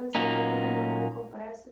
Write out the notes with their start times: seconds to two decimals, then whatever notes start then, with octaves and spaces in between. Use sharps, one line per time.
0.15 A#2 F#3 A#3 C#4 D#4